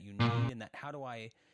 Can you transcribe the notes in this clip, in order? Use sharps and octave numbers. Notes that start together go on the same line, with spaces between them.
A#2